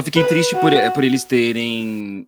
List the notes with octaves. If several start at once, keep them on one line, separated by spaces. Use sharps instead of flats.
B4
F#4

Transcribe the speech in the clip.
fiquei triste por, eh, por eles terem